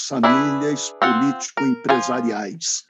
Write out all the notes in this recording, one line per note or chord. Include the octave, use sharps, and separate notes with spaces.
D4 E4 G#4 B4
C4 F4 F#5
A#4
F3 F4 G#5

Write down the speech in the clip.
famílias político-empresariais.